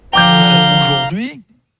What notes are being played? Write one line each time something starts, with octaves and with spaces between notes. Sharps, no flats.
D3 F3 F5 G5 A#5 D6 G6 G7